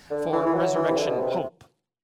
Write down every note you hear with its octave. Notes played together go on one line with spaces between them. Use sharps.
D3
E3
E3
F#3
E3
C3
D3
B2
C3
C3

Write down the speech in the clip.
for resurrection hope.